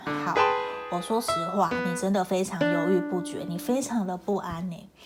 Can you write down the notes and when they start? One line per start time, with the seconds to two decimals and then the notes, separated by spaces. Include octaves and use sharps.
0.07 D3
0.36 G#4 B4 G5 A5 C6
1.28 E5
1.71 B3
2.61 D4